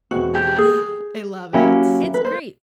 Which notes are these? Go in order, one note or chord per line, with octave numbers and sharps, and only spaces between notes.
E2 B2 G#3 C4 F#4
G4
G#4
F#3 A#3 C#4 E4 G4
B4
C5